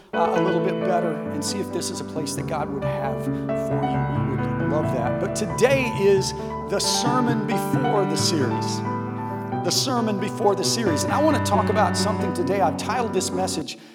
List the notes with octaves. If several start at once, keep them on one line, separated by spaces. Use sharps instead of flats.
A3 B4
A4
E3 B4
B4
A3
A3 D5
A3
G2
B3
G3
G3
C#3
D2
G3
C#2 D5
A3
C#3
A3 E5
C#2
F#5
C#2
A2
B3
E3
A2 E5
A2 D5
E3 E5
D2 B5
D2
A5
D2
D2 A5
A3
B5
A3
G3 A5
G5
D3 A5
D3
G3 G5
D3
F#5
G3
A2
A2
A5
G3
B3 B5
B3
A5
G3
B2 G5
B2
B3
B3
B3
B2
G2 D5
G2
G2
F#3
F#3
F#3
B3
C#3
F#2
G3
B3
F#2